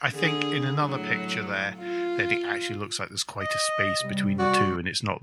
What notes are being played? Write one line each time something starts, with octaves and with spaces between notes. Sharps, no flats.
D3 G#4
A2 F#3
F4
D#5
C3 G3
F#4 D5